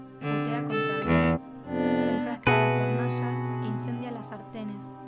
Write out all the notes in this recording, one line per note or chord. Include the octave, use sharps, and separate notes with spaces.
D3
A4
E2
F2 B3 D4
B2 F#4 G#4 B4 E5 A5